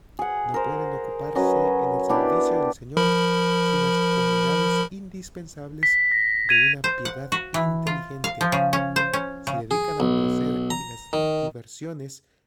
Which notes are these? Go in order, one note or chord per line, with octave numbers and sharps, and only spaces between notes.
G#4 F#5
A#4 C5
F#3 C#4 B4 D#5
B3 D4 E4 G4
F3 A#4 B5
B6
A#6
G#6 D#7 F7
C5
F#5
F#4
E3
F4
F5
F3
C#3
C#4
C5
C#4
C#3
G#4
B1
A#5
D#3